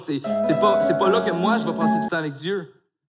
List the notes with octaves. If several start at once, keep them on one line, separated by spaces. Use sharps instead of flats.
G#2 E5
B3
E5
C#4 F#5
C#4
F#2
F#2
A3
C#4
A3 G#5